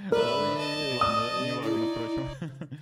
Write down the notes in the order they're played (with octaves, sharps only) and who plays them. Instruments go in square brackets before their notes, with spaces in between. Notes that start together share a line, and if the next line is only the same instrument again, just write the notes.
[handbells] A#4 [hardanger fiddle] B4 E5 [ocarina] D5
[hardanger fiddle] D#5 A5
[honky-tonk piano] D#6
[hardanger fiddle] D#4 D5 [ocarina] E4